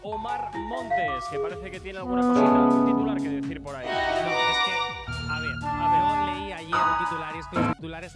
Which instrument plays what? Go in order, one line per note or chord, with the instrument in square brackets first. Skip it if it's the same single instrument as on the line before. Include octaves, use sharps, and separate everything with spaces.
[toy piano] A5
G#5
E4
E5
F5
D6
G#4
[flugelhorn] B3
[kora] C#3 G#3 A3
[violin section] D#4 E4 F#4 G4 D#5
B4 F#5 A#5 D6 A#6
[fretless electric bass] D#2 A#2 [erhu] F6
[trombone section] D4 [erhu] A5
[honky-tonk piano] G#5 A#5 B5 C#6 D#6 F#6
A1 D#2 A2 E6